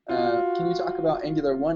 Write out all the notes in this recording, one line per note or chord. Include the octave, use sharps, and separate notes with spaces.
F4 F#4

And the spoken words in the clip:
uh, can you talk about Angular one